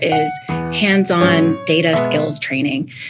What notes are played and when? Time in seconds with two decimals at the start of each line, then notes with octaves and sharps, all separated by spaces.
0.12 F#5
0.49 E2 E3 B3
1.21 G#2 F#3 C#4 C#5
1.93 B2 G#3 B3 E5